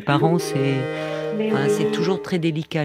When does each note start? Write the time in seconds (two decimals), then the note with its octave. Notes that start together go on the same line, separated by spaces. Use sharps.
0.09 D#4
0.19 F4
0.29 G4
0.39 D#3 G#4
0.53 C5
0.67 A#4
0.81 C5
0.95 D#5
1.09 D5
1.22 A#4
1.36 G#4
1.50 D#3 G#4
1.77 D3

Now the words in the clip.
parents, c'est, enfin, c'est toujours très délicat